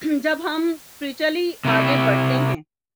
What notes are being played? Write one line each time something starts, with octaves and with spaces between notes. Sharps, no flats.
C3 E4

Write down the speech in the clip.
जब हम स्पिरिचुअली आगे बढ़ते हैं